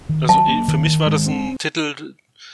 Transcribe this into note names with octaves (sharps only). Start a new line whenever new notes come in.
D#3
F#3 A5
A#3
D#3
D#3
G#3
C4